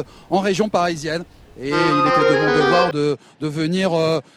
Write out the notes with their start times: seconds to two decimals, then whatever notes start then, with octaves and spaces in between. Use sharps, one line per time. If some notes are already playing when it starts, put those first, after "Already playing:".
1.72 F3
1.91 D#6
2.06 C4
2.19 A#4
2.33 G#4
2.47 B3
2.60 G4
2.72 C5